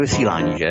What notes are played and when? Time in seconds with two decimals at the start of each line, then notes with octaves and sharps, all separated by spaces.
0.10 A2 F3 G#3 B3
0.39 D3 F3 G#3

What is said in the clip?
vysílání, že?